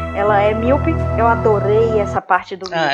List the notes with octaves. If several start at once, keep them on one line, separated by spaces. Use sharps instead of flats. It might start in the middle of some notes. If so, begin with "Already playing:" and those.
Already playing: E2 E5
B2
E2
B2
E2
B2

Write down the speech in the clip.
Ela é míope. Eu adorei essa parte do Ah, míope.